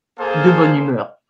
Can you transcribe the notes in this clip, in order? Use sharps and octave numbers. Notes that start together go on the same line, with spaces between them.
A#3 G#4 A4 C5 F5